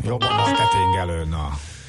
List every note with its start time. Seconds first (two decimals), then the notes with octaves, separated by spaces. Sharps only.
0.22 G4
0.30 G#4
0.38 A#4
0.46 C#4
0.55 A#4